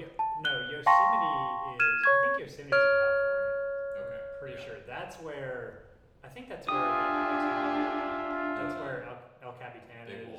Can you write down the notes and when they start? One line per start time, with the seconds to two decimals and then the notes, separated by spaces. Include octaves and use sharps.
0.19 A5
0.45 F#6 G7
0.86 F5 G5 A5 C6 C#6 A#6
1.80 F6 G#6 D#7 E7
2.04 C#5 C#6 G#6
2.72 C#5 F6
6.69 D4 F4 G4 E5 G#5 D#6